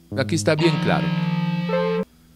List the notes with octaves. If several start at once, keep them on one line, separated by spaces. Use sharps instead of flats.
G#2
D#3 F3 A#5
A4 C5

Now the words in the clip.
aquí está bien claro.